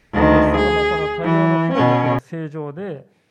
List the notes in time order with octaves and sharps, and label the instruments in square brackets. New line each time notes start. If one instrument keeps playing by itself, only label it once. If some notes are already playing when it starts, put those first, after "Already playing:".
[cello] D2 D#3
G#4
E3
B2 C#4